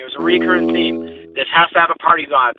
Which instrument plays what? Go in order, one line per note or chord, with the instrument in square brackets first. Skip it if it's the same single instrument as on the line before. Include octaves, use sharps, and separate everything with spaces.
[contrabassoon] E2